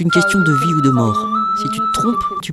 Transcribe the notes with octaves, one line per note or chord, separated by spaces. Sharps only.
F6
E6
D6
E6
E6
D6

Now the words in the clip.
une question de vie ou de mort. you- Si tu te trompes, tu